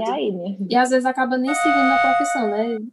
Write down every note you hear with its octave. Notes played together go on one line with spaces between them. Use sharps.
D#5 F5 F#5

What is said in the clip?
E, aí, né? e às vezes acaba nem seguindo a profissão, né?